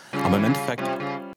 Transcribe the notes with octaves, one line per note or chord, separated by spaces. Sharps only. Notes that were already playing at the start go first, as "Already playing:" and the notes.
C#3 G3 C#4 F4
E3
C#3
C3 G3 C#4 F4
C#3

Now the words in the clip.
Aber im Endeffekt,